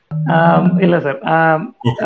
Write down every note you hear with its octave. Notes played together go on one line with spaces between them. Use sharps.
D#3
F3
F3
F#3
F3